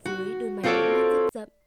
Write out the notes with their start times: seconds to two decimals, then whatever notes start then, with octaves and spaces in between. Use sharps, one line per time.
0.05 F#4
0.63 C4 F4 F#4 A4 C#5 D5